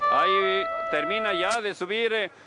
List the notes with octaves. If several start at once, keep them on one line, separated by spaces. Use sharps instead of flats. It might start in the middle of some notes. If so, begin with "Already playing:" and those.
Already playing: D5
E5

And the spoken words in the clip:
Ahí termina ya de subir eh,